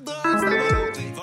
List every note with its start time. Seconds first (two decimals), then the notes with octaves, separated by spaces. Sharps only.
0.25 E4
0.34 G#3
0.42 G4
0.51 A4